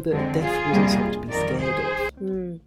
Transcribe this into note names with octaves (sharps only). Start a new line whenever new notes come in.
F2 D3 G#3 C4
F4 G#4
F2 C3 G3 A#3
F2 D#3 G3 A#4 D5
G#4 C5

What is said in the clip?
that death wasn't something to be scared of. Hmm.